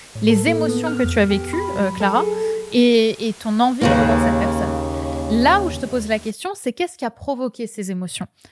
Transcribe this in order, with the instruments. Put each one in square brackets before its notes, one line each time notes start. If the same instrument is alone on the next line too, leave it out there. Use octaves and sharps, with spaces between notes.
[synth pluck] A2
A4
A#3
B3
F6
F2
G4
B5
F#3
A4
G#4
[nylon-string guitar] D#2 C#3 A#3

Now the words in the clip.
les émotions que tu as vécues, euh, Clara, et, ton envie de revoir cette personne. Là où je te pose la question, c'est qu'est-ce qui a provoqué ces émotions?